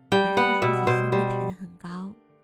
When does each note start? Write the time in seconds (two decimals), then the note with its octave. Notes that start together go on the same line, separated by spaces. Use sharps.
0.12 G3 G5
0.37 B3 F#5
0.62 B2 E5
0.87 B2 C5
1.12 G3 C5